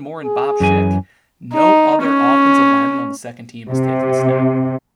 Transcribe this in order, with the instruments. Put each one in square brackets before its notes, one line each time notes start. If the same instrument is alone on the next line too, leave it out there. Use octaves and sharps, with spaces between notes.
[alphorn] G#4
[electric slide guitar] F#2 E3 G#5
[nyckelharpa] D#4
C#4
[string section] C3